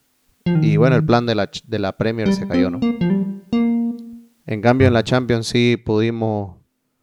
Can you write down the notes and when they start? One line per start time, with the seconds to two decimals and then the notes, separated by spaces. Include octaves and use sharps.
0.46 F3
0.55 D#3
2.26 G3
2.54 C4
2.82 A#3
3.01 F3
3.10 G3
3.53 A#3
4.80 G2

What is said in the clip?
Y bueno, el plan de la, de la Premier se cayó, ¿no? En cambio, en la Champions sí pudimos,